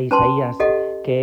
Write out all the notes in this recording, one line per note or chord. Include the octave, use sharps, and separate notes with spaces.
C#4 B4 A5 C6
G4 A4 D#5 F#5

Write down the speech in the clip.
Isaías, que